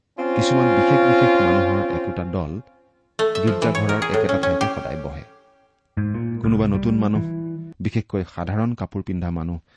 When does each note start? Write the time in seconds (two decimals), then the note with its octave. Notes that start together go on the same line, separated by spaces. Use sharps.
0.19 C4 C#4 F4
3.19 A3
3.35 E5
3.47 F3
3.62 E3
3.75 C#5
3.89 A#4
4.02 G#4
4.14 A2
4.29 C#4
4.43 C#4
4.61 G4
5.97 G#2
6.14 A#2
6.44 C2
6.75 G3
7.15 E3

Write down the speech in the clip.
কিছুমান বিশেষ বিশেষ মানুহৰ একোটা দল গীৰ্জাঘৰৰ একেটা ঠাইতে সদায় বহে। কোনোবা নতুন মানুহ বিশেষকৈ সাধাৰণ কাপোৰ পিন্ধা মানুহ